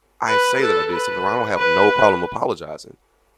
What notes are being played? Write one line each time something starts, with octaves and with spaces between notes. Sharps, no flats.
B4
A4
B4
B4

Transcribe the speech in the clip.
I say that I did something wrong. I don't have no problem apologizing.